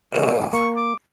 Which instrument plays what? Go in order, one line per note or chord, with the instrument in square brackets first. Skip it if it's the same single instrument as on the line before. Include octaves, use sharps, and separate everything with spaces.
[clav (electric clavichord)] A#3 [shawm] C#6
[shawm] D6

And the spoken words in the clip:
Ugh,